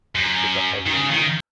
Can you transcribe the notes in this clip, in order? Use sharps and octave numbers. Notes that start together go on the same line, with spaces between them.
F#2
D#3
C#3
D#3